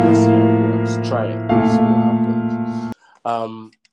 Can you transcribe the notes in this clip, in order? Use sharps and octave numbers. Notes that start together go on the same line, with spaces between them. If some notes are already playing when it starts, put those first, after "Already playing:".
Already playing: A2 F3 A#3 F5
A#2 A3 F5